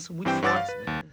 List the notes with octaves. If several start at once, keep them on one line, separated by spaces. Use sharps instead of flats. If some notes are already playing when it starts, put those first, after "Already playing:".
G2 E3 C4 G4 C5 G5
G2 C#5 F#5 D6 E6 A6
F5
B4
D#2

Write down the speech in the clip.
são muito fortes, né?